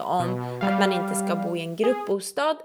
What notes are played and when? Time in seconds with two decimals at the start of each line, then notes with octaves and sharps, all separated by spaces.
0.20 B2
0.61 G3 F5
1.84 G#4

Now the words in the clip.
om att man inte ska bo i en gruppbostad